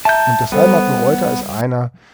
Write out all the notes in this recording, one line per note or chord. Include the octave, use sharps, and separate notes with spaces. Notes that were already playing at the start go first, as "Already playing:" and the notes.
E5 A5 A#5 G6
G3 B3 A4 C5